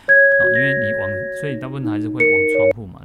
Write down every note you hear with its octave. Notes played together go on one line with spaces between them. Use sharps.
C#5 G#6
G#6
F#4
A#6
C#5
F#4
D#4
D#4
A#4 C#7
C#5